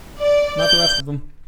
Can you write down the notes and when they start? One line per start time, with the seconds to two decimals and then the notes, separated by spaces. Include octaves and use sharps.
0.19 D5
0.60 G6